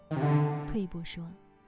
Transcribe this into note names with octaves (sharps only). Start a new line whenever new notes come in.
D#3
C3
D3